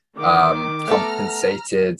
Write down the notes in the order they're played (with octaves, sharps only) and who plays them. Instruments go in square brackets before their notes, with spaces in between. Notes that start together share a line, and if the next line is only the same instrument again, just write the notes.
[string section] D#3 [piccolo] D6
[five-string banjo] A3 B3 A4 [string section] A#5 F6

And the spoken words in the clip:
um, compensated